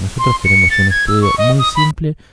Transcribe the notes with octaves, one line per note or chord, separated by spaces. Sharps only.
C6
C#7
A6
G#6
E6
C#6
D#5
D#6
B5